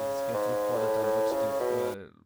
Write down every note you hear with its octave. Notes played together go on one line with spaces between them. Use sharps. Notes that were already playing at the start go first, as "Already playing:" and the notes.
Already playing: C#3
G#2
A2
A2
C#3
B2